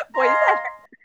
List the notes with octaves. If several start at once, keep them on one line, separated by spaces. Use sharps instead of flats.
D#5 F5 G#5 A#5 C6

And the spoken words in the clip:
pois é.